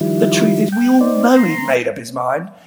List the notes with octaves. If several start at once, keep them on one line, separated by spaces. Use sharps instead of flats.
D#3 F3 G3 E4
G5
D#4 C5 D5
A#5 C6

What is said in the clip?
The truth is, we all know he'd made up his mind.